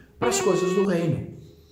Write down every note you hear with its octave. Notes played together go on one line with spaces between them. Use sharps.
F#4
G4
F#4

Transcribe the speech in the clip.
para as coisas do reino.